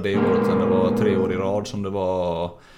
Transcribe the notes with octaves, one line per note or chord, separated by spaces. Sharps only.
A#2 G#3 A#3 B3